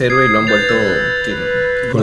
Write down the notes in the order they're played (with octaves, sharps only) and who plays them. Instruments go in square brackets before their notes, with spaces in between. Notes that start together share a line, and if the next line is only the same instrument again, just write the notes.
[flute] D#6 [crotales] G#6 C7
[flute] B4 [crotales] G6 A6 F7
[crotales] E6
[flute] B4